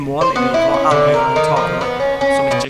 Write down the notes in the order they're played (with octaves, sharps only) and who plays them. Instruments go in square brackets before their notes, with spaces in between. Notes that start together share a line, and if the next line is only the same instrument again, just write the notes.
[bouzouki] C5
B3
E4
C#4
D3
A#4
D#3
F3
B3
C#4
C#4
B2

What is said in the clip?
mål i livet å aldri ha en tale som ikke